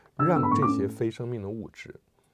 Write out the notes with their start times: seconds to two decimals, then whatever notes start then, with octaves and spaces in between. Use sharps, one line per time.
0.19 D3 E6
0.36 B3 E6
0.43 B5
0.51 A2 C#6
0.62 D6
0.68 C#4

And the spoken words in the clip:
让这些非生命的物质